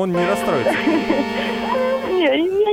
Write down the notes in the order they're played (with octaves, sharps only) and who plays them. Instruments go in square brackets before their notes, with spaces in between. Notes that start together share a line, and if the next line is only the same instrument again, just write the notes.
[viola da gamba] G#2 G3 G#3 [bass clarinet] A#3 [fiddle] A4 A#4 [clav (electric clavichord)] C5 F5